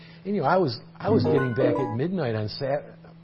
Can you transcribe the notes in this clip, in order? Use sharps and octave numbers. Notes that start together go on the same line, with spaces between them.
G#2 D3 D#3 B3 C4
F#4 G4 A#4 D#5 G#5
C6 F#6
D4 E4 A#4 B4 D5
G#5 B5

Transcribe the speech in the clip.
and you know, I was I was getting back at midnight on Sat,